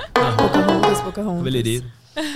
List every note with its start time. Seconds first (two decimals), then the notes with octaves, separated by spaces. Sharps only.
0.16 B3
0.39 C#4
0.54 D4
0.69 E4
0.83 G#4